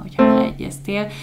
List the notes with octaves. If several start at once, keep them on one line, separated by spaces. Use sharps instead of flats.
A3 C4